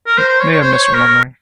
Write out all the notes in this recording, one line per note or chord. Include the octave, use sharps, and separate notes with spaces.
A#4
C5
C5
C#5
C#5
C5
C#5
C#5
A#4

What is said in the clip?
Okay. Maybe I'm misremembering.